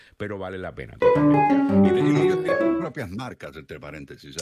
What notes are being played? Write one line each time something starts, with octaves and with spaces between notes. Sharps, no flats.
B4
D3
G#4
C#4
G2
F#4
D3
F#4
C#5
E4